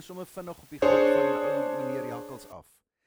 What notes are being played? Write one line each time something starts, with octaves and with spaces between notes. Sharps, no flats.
D4 G#4 C5 C#5